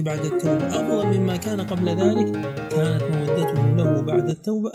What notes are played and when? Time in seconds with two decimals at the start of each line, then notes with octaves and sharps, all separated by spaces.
0.10 D#3
0.17 C#3
0.31 F4
0.45 D#2 D#3 D#4
0.59 F2 F3 C#4
0.73 D#2 D#3 D#4
0.88 D#4
1.02 A#2 G#4
1.30 F2
1.44 G#2
1.58 G#2
1.68 F2
1.77 G#2
1.86 G#4
2.01 F4
2.15 G#4
2.34 D#3
2.43 C#3
2.57 D#2 D#3
2.71 D#2 D#3 A#4
2.85 A#2
3.00 C#3
3.13 D#2 D#3
3.27 C#3 A#4
3.42 G#4
3.56 A#2
3.84 D#4
4.12 F4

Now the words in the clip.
بعد التوبة أفضل مما كان قبل ذلك كانت مودته له بعد التوبة